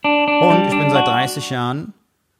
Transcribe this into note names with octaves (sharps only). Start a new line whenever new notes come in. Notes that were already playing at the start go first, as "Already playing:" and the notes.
D4
D4
G3
D4
F#4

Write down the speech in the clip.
Und ich bin seit 30 Jahren